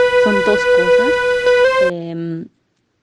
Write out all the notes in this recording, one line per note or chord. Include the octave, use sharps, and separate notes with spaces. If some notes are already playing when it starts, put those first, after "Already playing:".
Already playing: B4
B4
C5